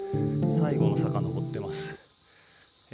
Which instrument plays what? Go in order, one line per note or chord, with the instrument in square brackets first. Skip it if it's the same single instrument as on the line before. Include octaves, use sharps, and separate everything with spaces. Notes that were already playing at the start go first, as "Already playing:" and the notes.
Already playing: [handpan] G4
[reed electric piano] A2 [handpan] D3
[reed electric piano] F3 [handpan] A3
[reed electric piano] E3
[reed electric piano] D3 [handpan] G4
[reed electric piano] C3 E3
[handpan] E4
E4
G4